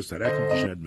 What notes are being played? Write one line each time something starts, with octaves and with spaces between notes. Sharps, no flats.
D3 C5 D#5
C4 D#5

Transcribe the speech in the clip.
سرک می کشد